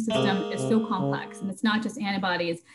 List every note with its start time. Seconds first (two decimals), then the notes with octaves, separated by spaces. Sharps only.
0.10 A3
0.14 C3 G#3 A#3
0.58 C3
0.99 C#3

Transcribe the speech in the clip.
system is so complex and it's not just antibodies.